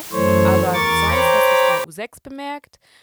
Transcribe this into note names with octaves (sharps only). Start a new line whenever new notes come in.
F#2 E3 A3 C5 C#5
E2 A#4 C#6 D6 A6
C5 C#5 G5 A#5 B5 D6